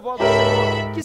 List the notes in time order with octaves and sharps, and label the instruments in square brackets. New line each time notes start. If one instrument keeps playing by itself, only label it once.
[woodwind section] C#2 [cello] G#2 [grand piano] G4 A#4 [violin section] A4 E5 B5